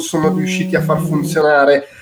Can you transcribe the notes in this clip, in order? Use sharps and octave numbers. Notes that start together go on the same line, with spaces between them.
F#3
D#3
F3